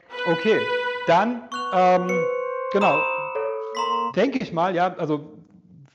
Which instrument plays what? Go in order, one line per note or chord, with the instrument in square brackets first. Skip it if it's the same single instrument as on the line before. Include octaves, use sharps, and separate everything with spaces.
[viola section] B4
[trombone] B3 [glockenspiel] C#6 F#6 F7
[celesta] B4 [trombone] C5 [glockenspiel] C#7
[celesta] A#5 E7 [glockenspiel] B5 D#6 E6
[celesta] A4 C#5
[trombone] A#3 [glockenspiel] A#5 C6 B6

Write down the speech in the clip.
okay, dann ähm, genau, denke ich mal, ja, also